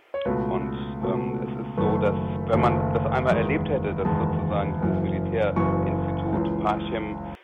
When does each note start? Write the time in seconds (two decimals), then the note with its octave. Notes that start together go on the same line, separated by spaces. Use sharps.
0.14 C#5
0.25 C#2 B2 A3 B4
1.01 C#2 B2 A3
1.77 F#1 F#2 D#3 A3 B4
2.53 F#1 F#2 D#3 A3
3.29 F#1 E2 D#3 G#3
4.05 F#1 E2 D#3 G#3 A5
4.81 F#1 F#2 E3
5.56 F#1 F#2 E3 C#6
6.32 C#2 C#3 E3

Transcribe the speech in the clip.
Und ähm, es ist so, dass wenn man das einmal erlebt hätte, dass sozusagen dieses Militärinstitut Parchem,